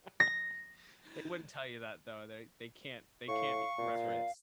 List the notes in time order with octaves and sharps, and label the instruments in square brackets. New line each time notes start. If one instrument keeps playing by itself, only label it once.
[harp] A#6
[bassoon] A2 [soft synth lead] F5 [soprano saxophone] C#6
[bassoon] A#2 [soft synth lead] F5